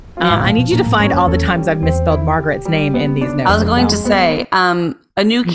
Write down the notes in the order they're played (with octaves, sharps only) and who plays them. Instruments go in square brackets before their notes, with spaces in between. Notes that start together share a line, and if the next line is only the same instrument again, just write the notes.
[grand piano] F4
[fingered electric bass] G#2
A2
[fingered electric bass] A#2 [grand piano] F3
[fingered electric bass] B2
[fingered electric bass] A#2 [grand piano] A#3
[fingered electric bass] A2
[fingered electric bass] G#2 [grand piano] C#4
[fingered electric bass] F#2
[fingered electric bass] E2 [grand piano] A4
[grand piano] G3
[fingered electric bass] E2 [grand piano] C4
[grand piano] E4
G4
G3
B3
D4
[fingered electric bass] F2 [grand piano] G#3
[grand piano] G#3
B3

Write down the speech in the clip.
Um, I need you to find all the times I've misspelled Margaret's name in these notes. I was going well. to say, um, a new Mm.